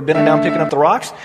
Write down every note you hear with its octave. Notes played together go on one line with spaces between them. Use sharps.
D3 A3 E5
E5